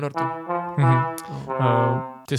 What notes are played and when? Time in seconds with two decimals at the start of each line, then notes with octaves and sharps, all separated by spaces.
0.16 E3
0.48 F3
0.82 E3
1.48 C3